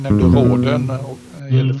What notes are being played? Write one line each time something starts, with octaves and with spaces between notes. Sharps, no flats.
G#2
F2
B2
B2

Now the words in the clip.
nämnde råden och, det gäller mm.